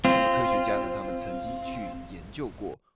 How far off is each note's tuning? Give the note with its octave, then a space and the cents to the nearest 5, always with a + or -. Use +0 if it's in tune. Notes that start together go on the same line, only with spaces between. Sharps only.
C4 +5 F4 -15